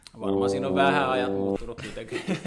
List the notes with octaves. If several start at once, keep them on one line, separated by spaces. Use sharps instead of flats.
G2
F#2
G2